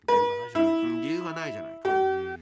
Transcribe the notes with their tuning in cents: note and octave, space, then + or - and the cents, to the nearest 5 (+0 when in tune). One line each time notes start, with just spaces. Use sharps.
B4 -45
E4 -10
G4 -45